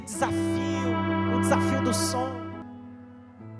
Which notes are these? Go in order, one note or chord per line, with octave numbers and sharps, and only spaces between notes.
G2 E4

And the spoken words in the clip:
desafio, o desafio do som,